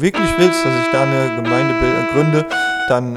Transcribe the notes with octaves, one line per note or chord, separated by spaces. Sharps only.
E4
E4
F#5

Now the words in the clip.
wirklich willst, dass ich da eine Gemeinde bil- gründe, dann